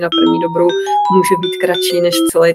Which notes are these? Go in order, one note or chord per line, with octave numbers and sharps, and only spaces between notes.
E4
A#5
G4
G#5
B5
F#4
F#4
C5
E4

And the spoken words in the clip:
na první dobrou, může být kratší než celý